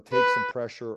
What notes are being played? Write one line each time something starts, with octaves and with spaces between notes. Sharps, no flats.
B4